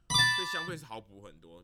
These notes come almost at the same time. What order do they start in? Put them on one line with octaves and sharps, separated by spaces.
B5 D6 A5